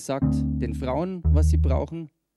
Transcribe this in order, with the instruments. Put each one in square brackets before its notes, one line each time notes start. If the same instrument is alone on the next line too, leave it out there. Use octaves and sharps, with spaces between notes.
[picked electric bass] D2 D3 C4
D#2